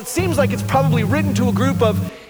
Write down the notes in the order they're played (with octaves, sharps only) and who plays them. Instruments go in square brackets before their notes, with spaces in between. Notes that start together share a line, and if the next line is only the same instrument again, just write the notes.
[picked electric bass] G#2 F3
G#2 G3
G#2 G#3
G#2 D#3
G#2 F3
G#2
G3
G#2
G3
G#2
G2 F3
G2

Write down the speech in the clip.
it seems like it's probably written to a group of